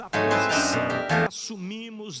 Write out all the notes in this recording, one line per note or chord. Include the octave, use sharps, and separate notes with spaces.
G#2 F#3 A3 D#4
G#3 C4 E4 B4 A5
F#2 D4 D#4 G5 A5 A#5
B2
G4 A#4 E5
E2 F3 A3 A#3 A#4